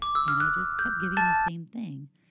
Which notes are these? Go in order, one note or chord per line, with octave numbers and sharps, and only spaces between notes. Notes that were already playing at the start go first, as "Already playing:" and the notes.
D6
E6
F6
F#6
G6
A5 A6